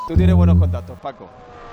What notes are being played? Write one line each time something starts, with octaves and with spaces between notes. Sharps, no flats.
F2